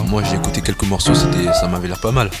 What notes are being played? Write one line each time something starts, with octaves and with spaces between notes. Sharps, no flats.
C#2 C#3 E3
D2 C3 F3 D#4 D#5
E5
F5